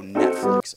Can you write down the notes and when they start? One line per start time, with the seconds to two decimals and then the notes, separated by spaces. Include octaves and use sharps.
0.15 C4 D#4 F#4 A4
0.42 G3 B3